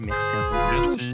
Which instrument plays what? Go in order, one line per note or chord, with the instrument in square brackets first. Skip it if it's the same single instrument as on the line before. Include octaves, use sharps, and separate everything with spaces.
[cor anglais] G#4 [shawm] C5
[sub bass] D1 [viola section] F4 [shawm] B4